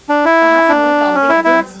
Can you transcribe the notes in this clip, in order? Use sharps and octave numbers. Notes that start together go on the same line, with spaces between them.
D4
E4
D4
C#4
E4
E4